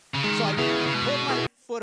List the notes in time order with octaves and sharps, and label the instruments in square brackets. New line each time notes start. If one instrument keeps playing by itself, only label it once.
[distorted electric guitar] C#3
[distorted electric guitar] D#3 [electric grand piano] G#3
[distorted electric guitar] C#3 [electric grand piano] B3 E4 G#4
[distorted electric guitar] D#3
C#3
[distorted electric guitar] B2 [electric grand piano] G#3
[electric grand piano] B3 E4 G#4